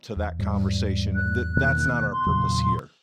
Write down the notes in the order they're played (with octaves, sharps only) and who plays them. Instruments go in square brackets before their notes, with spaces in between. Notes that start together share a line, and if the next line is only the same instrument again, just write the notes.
[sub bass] E2
[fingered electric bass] G#2 G3
[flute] F#6
[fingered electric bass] B2 D#3 A#3
[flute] C6
[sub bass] E2 [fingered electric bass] A#2 C#3 F#3